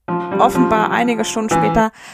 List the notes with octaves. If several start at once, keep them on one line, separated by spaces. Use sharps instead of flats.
F3
G3
F3
E3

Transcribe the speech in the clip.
offenbar einige Stunden später